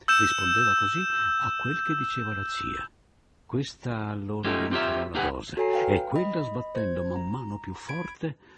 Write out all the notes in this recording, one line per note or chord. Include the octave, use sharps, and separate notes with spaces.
E6 G6 E7
A3 A#3 C#4 D#4 F4 G4
C4 F4 G4 C5 C#5 E5
A#3 D#4 G4 G#4 B4 F#5
F#4 A4 C#5 G#5 A#5 C7
B4 F5 G5
D#5 B5
C5 G#6
A#5
B5 G#6 D7